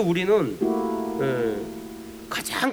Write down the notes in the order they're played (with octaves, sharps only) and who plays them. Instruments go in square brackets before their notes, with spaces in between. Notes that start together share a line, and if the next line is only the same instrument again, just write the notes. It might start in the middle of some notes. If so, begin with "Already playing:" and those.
[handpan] A3 A#3 E4 F#4 G4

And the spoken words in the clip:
우리는, 예, 가장